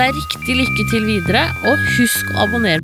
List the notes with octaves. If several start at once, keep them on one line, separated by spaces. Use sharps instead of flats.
D#6
D7
D7
G6
G#6
G#6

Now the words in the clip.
deg riktig lykke til videre, og husk å abonnere